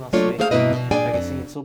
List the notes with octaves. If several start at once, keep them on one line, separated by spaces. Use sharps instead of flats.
F#3 A3 A#3 D4 F4 C#5
A3 A#3 G#4 C5 D5 F5
G2 B2 A#3 E4 B4 D#5
B2
A#2 D4 G#4 D5 G5 G#5
F2